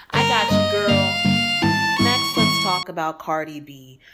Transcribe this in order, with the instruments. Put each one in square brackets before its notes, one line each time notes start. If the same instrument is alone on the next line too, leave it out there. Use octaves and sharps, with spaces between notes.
[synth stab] G2 D3 G3 A#3 [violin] A#4
[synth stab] G2 D3 G3 A#3 [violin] D#5
[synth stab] G2 D3 G3 A#3 [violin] F5
[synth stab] G2 D3 G3 A#3
[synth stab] G#2 D#3 G3 B3 E4 [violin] A5
[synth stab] G#2 D#3 G3 B3 E4 [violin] C#6
[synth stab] G#2 D#3 G3 B3 E4 [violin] C#6